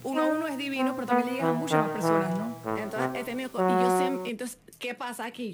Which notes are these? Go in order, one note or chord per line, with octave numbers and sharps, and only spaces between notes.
D#4
C4
B3
E3
D#3
E3
A2
C3
F#3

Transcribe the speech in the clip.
Uno a uno es divino, pero también llegas a muchas más personas, ¿no? Entonces he tenido, y yo siempre, entonces, ¿qué pasa aquí?